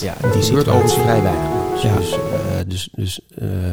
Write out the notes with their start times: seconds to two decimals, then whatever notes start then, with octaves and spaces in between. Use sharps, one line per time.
0.24 B4
0.31 D#2 A4
0.71 D#3 F#3 A4
0.81 G#4
0.90 F#4
0.99 G#4
1.12 D#2 F#4
1.32 E4
1.52 D#3 F#3 F#4
1.72 F#4
1.92 E2 A4
2.13 C#5
2.32 C#3 E3 G#3 C#5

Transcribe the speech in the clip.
Ja, en dat die gebeurt situatie. overigens vrij weinig bij ons. Ja. Dus, eh, dus, dus eh,